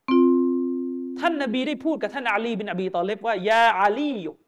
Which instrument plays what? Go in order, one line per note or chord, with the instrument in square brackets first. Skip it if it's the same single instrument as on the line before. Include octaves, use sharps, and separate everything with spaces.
[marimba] C4 F4